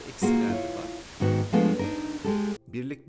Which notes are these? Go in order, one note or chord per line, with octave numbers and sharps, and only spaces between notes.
A#3 F4 F#4 G#4 A#4
E4 F4 C#5
G#2 D#3 B3 F#4
F3 G#3 A3 B3 D4 F4
D4 D#4 A#4
G#3 G4 A4